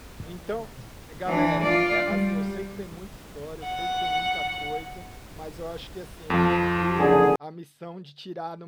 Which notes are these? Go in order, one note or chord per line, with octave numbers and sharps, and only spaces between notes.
E3 D4
F4 D5
G3
F#5
F2 F3
F#1 D3 G#4